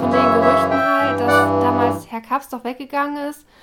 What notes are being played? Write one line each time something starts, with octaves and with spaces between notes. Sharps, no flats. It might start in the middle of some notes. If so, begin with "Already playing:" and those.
Already playing: F#2 C#3 E3
C#5 E5
C#5 E5
E5 G5
G2 E3
D5 F#5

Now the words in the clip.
von den Gerüchten halt, dass damals Herr Kaps doch weggegangen ist,